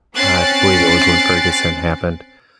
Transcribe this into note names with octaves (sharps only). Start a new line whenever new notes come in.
C4 C#4 F#6 A6 C7 D7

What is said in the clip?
I believe it was when Ferguson happened.